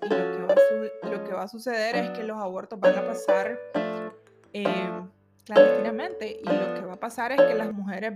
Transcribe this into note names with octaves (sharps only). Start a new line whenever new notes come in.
G#4
F3 G#3 C#4 F#4 A4
D5
A4 C#5
F3 G#3 C#4
F#3 B3 D4
F#3 B3 D4 A4 C#5
B4 D5
F3 A3 D4
F3 A3 D4
F3 B3 D4 A4 C#5
F3 B3 D4
F3 B3 D4 A4 C#5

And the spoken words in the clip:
y lo que va a, lo que va a suceder es que los abortos van a pasar eh, clandestinamente, y lo que va a pasar es que las mujeres